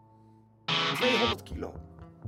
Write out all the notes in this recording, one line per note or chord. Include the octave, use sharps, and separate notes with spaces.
C#3 E3
A#2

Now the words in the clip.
200 kilo.